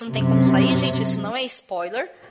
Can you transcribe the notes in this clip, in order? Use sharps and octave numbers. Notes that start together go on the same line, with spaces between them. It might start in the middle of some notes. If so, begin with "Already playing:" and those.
F#2 C3